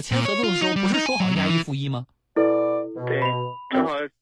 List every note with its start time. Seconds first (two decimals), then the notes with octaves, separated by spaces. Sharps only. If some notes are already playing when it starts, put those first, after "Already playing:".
0.12 A#2
0.25 C#5
0.43 F4
0.62 D#4
0.76 G3
0.94 D#4
1.06 G#5
1.20 F#3
1.36 F#2
1.50 E3
2.36 B2 E4 A4 D5
2.96 B2
3.22 B5 F7
3.73 F#2 D3 C4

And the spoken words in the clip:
签合同的时候不是说好押一付一吗？对，正好